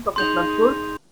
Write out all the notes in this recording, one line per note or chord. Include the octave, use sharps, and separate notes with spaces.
D#4 G#4 C6 G6 F7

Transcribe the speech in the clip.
comme pour plein de choses,